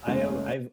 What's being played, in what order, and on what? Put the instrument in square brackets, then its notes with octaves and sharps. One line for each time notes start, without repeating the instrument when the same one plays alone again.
[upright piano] F#1 E2 C#3 G#3 [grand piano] A3
[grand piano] C#4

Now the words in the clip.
I, I've